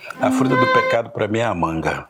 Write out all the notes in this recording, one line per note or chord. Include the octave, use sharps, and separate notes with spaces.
C4
C5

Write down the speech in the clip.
A fruta do pecado para mim é a manga.